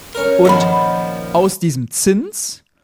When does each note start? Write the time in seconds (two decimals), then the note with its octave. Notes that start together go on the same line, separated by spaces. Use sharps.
0.15 C#4 A#4
0.45 A#2 D#3 F3 D#5 F#5 B5